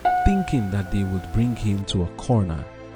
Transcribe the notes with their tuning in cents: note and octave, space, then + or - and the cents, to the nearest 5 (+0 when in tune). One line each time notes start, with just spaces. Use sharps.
F#5 -30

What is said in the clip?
thinking that they would bring him to a corner.